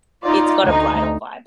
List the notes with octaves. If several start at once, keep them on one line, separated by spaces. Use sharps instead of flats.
D#4 F4 D5
D2 D#4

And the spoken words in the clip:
it's got a bridal vibe.